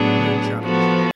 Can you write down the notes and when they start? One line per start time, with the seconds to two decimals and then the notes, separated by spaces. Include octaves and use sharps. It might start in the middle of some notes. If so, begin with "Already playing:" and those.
Already playing: A2 F#3 B3 D4 G#4
0.61 F3 B3 F#4 A4